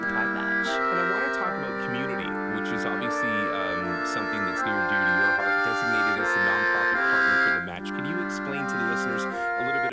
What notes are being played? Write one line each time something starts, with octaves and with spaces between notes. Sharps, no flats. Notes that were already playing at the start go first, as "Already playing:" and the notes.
Already playing: G3 A#3 E4
C4 G4 A#4 E5
G3 C4 G4 A#4 D5
G3 D4 F4 A4
A#3 D4 A4 D5
A#3 D4 F4 A4 E5
D4 F4 C5 G5
D4 G4 D5 F5
A#3 F4 A4 C5
C4 E4 G4 C5 F5
G3 D4 F4
G3 C4 G4 C5 F5
F4 A#4 F5